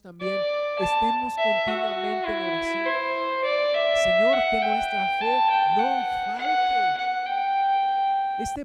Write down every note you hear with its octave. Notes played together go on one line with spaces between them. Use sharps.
D5
A5
E5
F#4
E4
C5
D5
E5
F#5
G5
A5
G5
F#5
F#5
F#5
G5